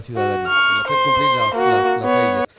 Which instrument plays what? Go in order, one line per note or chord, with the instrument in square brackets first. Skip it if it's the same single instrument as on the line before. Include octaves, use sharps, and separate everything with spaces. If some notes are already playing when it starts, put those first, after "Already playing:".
[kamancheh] F#4
C#6 F6
C5 C6
A#3 F#4
B3 C#5